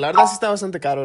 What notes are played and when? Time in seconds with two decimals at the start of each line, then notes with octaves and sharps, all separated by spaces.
0.15 F#5 G#5 A#5 C#6 E6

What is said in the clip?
La verdad sí está bastante caro